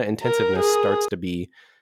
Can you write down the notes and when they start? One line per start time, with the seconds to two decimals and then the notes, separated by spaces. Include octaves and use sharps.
0.23 A#4
0.58 G#4